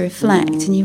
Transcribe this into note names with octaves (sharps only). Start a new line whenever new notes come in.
C#3
D3
A2
D#3